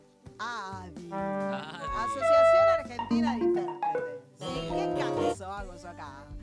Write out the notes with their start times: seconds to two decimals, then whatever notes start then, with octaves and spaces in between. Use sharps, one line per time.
1.12 G3
1.81 C#5
2.22 E5
2.99 A#5
3.11 A#3
3.27 A#5
3.41 F4
3.56 F#5
3.68 A#5
3.83 G#5
3.95 B4
4.41 F#3 C4
4.55 E3
4.69 F3 D#4
4.96 C#3
5.17 G2 B2 D4 A#4 F5